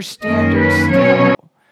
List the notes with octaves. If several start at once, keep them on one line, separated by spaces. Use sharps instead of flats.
F#2 D#3 A#3 C#4 D#5
B4
B2 F#3 C#4 C#5